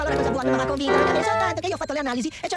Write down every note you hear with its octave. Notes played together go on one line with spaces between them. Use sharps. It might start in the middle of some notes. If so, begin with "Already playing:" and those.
F2 C#3 A#4
C3
F2 C3 G3 F#4 G4 A#4
A4 E5